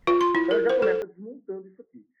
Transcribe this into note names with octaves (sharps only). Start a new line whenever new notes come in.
F4
C6
E4
A#4
C5
A4